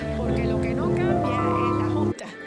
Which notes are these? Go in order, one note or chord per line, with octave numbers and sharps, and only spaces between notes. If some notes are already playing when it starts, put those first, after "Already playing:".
Already playing: D2 E5
C3 F3 G#3 C4
D2
C3 F3 G#3 C4
E5
G#2 D5 F5
B5 D6
F3 G#3 B3 C6 E6
B5 D6
G#2
F3 G#3